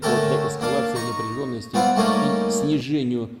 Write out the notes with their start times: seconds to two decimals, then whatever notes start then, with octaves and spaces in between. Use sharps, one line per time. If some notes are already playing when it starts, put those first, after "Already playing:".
0.02 D3 A3 C#4 G4 A4 A#4
0.61 A#3 D4 F5
0.95 D#4 A#5 C#6
1.74 G3 B3 C4 F4 F#5
1.96 G3 A3 A#3 C#4 D#4 A#4